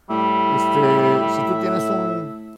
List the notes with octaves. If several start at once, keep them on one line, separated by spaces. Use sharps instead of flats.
A2 G3 E5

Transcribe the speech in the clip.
Este, si tú tienes un